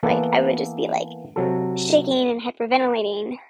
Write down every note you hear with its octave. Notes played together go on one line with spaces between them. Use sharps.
E3 A#3 B3 A4 F#5
C3 F#3 A4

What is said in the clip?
Like I would just be like shaking and hyperventilating.